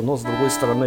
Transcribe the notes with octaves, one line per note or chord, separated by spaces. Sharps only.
D4 E4 E5 G5 A5